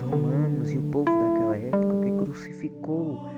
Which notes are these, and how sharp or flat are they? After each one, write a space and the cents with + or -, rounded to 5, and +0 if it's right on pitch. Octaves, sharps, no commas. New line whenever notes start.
D3 +20
E4 +30
G3 +25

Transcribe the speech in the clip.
romanos e o povo daquela época que crucificou